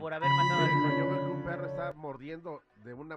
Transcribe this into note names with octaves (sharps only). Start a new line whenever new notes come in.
C#3 B5
F3
D3
F3
D4
C#4